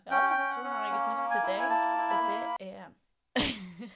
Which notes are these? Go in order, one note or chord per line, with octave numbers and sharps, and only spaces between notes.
C#4 G5
G5
C#4
F#5
C#4
F#5
A#3
A#3
G#5
E4
G#5
A#3 A5
E4
B5
A#3